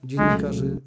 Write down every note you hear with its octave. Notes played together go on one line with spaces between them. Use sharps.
C#2 C#3 F#3 G#3 A3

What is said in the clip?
dziennikarzy